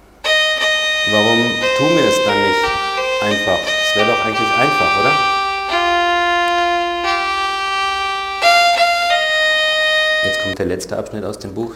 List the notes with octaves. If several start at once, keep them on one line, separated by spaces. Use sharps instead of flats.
D#5
D#5
C5
A#4
G4
C5
D#5
D#5
G4
G4
F4
G4
F5
F5
D#5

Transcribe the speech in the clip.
Warum tun wir es dann nicht einfach? Es wäre doch eigentlich einfach, oder? Jetzt kommt der letzte Abschnitt aus dem Buch.